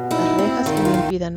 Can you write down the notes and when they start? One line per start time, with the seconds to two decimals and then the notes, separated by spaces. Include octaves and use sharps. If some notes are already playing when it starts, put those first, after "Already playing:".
Already playing: B2
0.11 D#4 E4
0.38 C4
0.66 D#3 F4
0.77 E4
0.85 F4
0.94 D#3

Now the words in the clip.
las rejas que me impidan